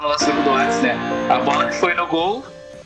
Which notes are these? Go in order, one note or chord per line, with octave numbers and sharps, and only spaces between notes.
A#2 F3 D4 F4
F4
G4
A#4
C5
D5